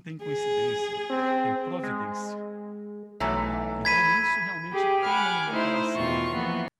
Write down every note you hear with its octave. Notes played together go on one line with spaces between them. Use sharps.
G#4
C4
G#3
B1 E3 F#3 A3
B5 G#6 B6 D#7
G4 G#4
F#5 G#5 B5 D6 F6
A3 D#4 E4 C5
E2 B2 D#3 F4 C#6
E3 F3 A#3 B3